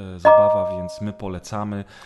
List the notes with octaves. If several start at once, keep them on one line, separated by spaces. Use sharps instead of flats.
D#5 A#5 D6